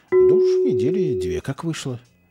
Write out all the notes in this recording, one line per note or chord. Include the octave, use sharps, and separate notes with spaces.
F#4